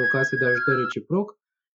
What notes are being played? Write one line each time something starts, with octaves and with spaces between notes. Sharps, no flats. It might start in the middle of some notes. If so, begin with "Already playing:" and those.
Already playing: G#6
G#6
F6
E6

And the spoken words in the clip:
o casă de ajutor reciproc.